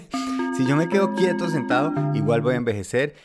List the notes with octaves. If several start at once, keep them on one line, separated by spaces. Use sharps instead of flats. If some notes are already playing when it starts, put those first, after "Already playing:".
C4
F4
F4
G#3
F4
F4
D4
D3